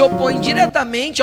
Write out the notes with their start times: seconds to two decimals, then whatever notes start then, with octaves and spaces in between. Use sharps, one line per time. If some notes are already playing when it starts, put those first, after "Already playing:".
Already playing: F4
0.12 F#3
0.29 D#3
0.46 A#3